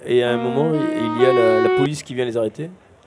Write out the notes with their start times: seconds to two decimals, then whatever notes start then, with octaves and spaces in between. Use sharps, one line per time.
0.25 A#3
0.73 D#4
1.19 F#4